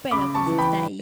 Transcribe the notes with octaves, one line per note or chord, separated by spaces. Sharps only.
C#3 B5 D6
A5 C#6
E3
G5 B5